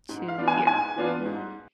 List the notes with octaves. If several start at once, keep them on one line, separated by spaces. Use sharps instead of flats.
G#2
F5
E3 B3 D4 F4
G#5
G#2 G#5
E3 B3 D4 F4
G#2